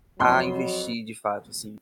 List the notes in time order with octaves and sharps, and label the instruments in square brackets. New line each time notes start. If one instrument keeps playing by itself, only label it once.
[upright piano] F2 F#4 [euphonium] F#3 [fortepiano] B5 C6